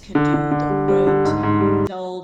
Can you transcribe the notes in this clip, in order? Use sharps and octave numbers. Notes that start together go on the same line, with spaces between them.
D3
D3
D3
G3
G3
D3
G#2
G#2
G3